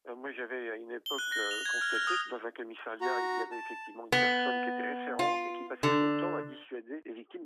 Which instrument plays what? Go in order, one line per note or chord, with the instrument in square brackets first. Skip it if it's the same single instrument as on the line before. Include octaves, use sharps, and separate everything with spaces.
[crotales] G7
F#6
A#6
F7
G#6
F6
F6
D#6
[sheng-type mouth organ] F#4 A#5
A5
[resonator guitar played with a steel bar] B3
F4
D3